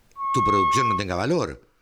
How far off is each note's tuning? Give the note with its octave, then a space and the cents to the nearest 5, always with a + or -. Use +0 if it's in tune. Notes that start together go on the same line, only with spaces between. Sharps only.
C#6 -30